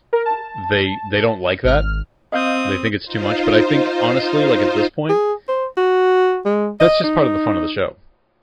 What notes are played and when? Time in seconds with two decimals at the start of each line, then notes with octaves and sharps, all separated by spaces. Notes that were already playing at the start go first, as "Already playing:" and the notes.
0.13 A#4
0.26 A5
1.64 G#1 F6
2.32 C4 D#5 F5 D#6 G6
3.05 D#4 F4 C5
5.10 G#4
5.49 C5
5.77 F#4
6.46 G#3
6.80 D#5
7.04 D#4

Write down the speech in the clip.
they they don't like that. They think it's too much, but I think honestly, like at this point, that's just part of the fun of the show.